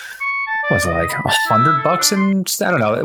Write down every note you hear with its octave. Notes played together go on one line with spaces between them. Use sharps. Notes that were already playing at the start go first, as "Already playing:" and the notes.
C#6
A5
D5
D#5
B5
A5
E4
A4
D4
C6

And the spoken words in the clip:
was it like a hundred bucks and I don't know.